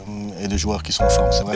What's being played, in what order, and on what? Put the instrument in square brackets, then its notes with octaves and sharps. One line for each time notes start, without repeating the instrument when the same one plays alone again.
[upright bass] D#2
[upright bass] D#1 A1 [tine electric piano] B4 C#5 F5